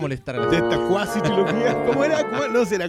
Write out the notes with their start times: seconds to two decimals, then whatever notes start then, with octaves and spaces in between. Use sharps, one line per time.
0.37 A#2 G#4 F#6
1.07 D2 A#3
2.21 A4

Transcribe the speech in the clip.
molestar a la de gente. esta cuasi trilogía. ¿Cómo era? ¿Cómo- No sé, era